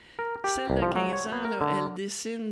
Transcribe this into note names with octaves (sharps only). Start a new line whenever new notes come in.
A#4
G4
C2
F3
F#3
C#5
B3
A#4
D3